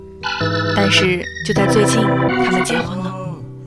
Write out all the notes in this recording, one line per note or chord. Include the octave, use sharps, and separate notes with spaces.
G#5 A5 B5 F6 F#6
G#2 E3 E6 F#6 A6
A#6
C3 E3 C4 E4 D5
B3 F#4 F5 F#5
A#3 B4 G5 G#5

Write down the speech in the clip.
但是就在最近，他们结婚了。